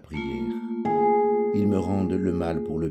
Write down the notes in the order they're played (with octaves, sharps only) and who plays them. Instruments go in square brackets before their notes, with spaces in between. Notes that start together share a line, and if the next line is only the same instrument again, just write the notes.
[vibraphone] A3 A#3 F4
[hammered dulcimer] G#4